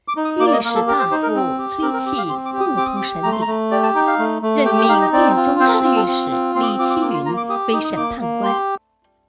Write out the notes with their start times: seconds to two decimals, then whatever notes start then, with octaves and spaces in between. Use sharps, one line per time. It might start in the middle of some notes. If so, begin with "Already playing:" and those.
0.08 D6
0.17 D#4
0.25 D#6
0.40 A#3 D6
0.47 D5
0.53 D#5
0.64 A#3 A#4
0.75 A4
0.87 G4 A#4
1.00 C5
1.11 D#4 C5
1.23 A#4
1.35 C4
1.59 G4
1.82 C4 A#4
1.93 A#4
2.06 G4
2.18 F5
2.30 C4 C6
2.45 D6
2.53 G4
2.60 D#6
2.77 C4 D6
2.86 D#6
2.96 D6
3.00 G4
3.23 A3 A#5
3.32 C6
3.42 A#5
3.47 A3
3.71 G4 D5
3.83 A5
3.95 D#4 G5
4.07 F5
4.19 A3
4.42 A3
4.65 G4 G5
4.78 G5
4.89 D#4 F5
5.01 D#5
5.12 C4 D5
5.37 F4
5.60 C4 C5
5.68 A#4
5.72 A4
5.84 F4
5.96 A4
6.07 C4
6.31 F4
6.55 C4 C6
6.63 D6
6.67 D#6
6.79 F4 D6
6.90 D6
7.02 A#3 D6
7.14 C6
7.26 A#3 A#5
7.37 D6
7.49 G4 D#6
7.72 D#4 D#6
7.85 D#6
7.97 A#3 D6
8.21 A#3
8.43 G4 C6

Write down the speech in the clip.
御史大夫崔器共同审理，任命殿中侍御史李七云为审判官。